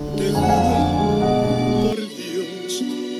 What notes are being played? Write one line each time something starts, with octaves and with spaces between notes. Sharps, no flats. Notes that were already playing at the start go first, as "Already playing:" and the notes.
Already playing: D3
G#3
F2 G#5
F#5
F5 G#5
F3
D3
G#3
B2 D#5 F#5
B2
G#3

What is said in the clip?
te juro por Dios